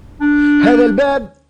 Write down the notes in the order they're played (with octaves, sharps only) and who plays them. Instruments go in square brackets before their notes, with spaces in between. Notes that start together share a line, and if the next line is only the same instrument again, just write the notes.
[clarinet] D4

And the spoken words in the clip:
هذا الباب